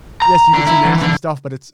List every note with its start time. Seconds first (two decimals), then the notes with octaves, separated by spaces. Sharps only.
0.22 A#5
0.53 D3
0.67 E4
0.85 E3
1.02 D3